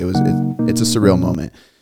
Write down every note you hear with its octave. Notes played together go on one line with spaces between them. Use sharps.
C#3 F#3 A#3 D#4 F#5
B2 A#3 D#4
A#2 F#3 C#4